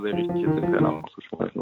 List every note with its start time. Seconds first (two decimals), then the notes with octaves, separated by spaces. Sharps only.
0.13 F3
0.29 F3
0.46 D#3
0.63 F3
0.80 D#3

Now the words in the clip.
sehr richtig, jetzt den Trainer rauszuschmeißen,